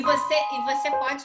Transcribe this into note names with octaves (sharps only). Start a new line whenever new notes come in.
B5 C6 D#6
G#5
C5